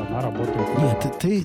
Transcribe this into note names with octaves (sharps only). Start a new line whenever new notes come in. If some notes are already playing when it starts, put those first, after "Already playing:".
Already playing: G#3 D4 F4
F3
G#2 D#4 F#4
F4 G#4
G#2 G#4 B4
D5
G#3 G#4 B4